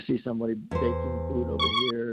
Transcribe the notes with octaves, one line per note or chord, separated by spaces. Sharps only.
E2 C5
C#6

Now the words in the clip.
see somebody baking food over here